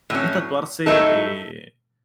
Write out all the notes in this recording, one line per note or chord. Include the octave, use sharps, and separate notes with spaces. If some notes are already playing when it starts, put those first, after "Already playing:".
A2 F#3 C#4
A2 F#3 A3 D#4 A4